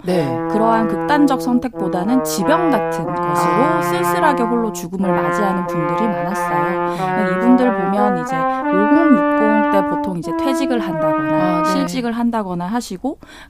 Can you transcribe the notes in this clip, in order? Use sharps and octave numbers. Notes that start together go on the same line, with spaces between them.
E3
E3
D#3
E3
F3
F3
F3
F3
F#3
G3
B3
C4
D4
E4
D#4